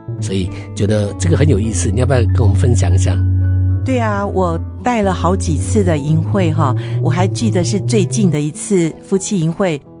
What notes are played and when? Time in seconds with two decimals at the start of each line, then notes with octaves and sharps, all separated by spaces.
0.08 A#2
0.14 A2
0.22 G#2
0.29 G2
1.15 F#2
1.54 E2
1.58 F2
2.02 F#2
3.75 G#2
4.14 E2
4.18 F2
5.03 F2
5.47 F2
5.58 G2
5.69 F#2
5.85 F#2
5.89 G2
6.11 G#2
6.33 A2
6.46 G#2
6.57 A2
6.77 A#2
6.93 B2
7.06 A#2
7.19 A2
7.41 A2
7.62 A#2
7.84 B2
8.06 C3